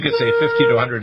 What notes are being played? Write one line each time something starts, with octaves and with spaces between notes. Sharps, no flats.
A#4